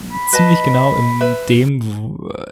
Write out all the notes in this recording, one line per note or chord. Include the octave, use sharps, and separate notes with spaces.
B5
B4 D#5 A5
B4 E5